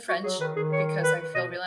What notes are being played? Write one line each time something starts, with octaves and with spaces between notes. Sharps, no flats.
F#4
F#3 G#4
D#3 B4
D#3 G#4
C#5
B4
B2 D#5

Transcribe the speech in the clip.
French because I feel really